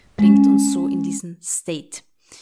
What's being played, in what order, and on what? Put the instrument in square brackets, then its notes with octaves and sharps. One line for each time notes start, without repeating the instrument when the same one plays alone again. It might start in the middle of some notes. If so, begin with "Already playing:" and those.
[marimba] G#3 C#4